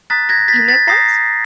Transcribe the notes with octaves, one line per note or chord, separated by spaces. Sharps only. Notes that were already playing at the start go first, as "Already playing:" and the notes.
A#5 D#6 F#6 A6 B6
G#6 A#6
A6 B6
A6 B6
A#5 D#6 G6 A#6 C7